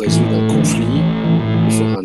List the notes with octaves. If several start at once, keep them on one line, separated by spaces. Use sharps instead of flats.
A2 E3
A1 D3
A2 E3
E3
A2
E3